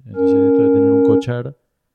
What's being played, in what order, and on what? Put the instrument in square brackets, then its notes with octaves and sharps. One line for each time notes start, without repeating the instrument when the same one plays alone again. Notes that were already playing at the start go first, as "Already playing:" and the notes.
[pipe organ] C#4 A#4